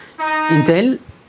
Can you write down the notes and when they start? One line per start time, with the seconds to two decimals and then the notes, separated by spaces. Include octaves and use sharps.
0.18 D#4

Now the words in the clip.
Intel,